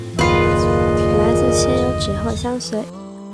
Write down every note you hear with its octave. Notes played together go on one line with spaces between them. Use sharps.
F#1 D#2 A#2 A#3 F4 G#4 B4 D#5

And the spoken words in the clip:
了昨天。来自千有纸鹤相随，